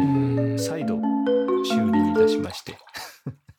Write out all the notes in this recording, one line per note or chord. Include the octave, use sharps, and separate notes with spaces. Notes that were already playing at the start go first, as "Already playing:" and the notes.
Already playing: C#4
G#4
D5
B4
A3
C#4
B4
F#4
A3
D4
A4